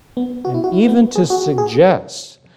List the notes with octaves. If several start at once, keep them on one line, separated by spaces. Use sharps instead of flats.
B3
F#4
E4
F#4
E4
B3
G#4
F#4
F#4
G#4